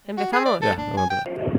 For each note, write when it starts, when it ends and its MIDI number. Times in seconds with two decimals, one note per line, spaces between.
0.18 0.28 66
0.33 0.43 68
0.45 0.56 74
0.62 0.73 69
0.78 0.96 62
0.97 1.10 80
1.10 1.22 79